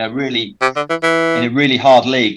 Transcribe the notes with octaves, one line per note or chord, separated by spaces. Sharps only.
C3
D3
E3
E3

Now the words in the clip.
a really in a really hard league.